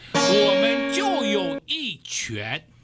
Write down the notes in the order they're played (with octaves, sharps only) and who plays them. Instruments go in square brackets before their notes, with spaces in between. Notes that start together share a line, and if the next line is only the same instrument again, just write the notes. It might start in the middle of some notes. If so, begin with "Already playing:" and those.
[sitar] A#3 C#4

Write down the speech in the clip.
我们就有一拳，